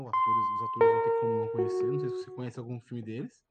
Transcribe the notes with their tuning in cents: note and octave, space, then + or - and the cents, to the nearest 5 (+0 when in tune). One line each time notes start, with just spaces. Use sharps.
C6 -15
A#4 -25
F#4 -5